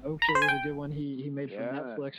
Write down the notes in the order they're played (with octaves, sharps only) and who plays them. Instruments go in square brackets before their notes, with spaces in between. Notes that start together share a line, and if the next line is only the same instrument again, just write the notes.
[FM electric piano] A#5
B5
C5
G#5
G5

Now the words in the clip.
Okja was a good one he he made for yeah, Netflix.